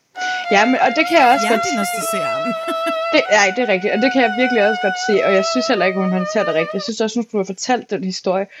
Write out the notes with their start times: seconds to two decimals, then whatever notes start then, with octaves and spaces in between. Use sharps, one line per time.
0.17 F#5
0.47 F5
0.79 F5
2.03 E5
2.66 E5
3.28 F#5
3.90 F#5
5.16 E5
5.78 D#5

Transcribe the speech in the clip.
ja, men, og det kan jeg også godt se. Det, nej, det er rigtigt, og det kan jeg virkelig også godt se, og jeg synes heller ikke, hun håndterer det rigtigt. Jeg synes også, hun skulle have fortalt den historie.